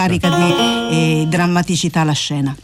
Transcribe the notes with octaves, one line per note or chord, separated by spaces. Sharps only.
C#4
F4
F3
C#4
A#3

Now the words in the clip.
carica di eh, drammaticità la scena.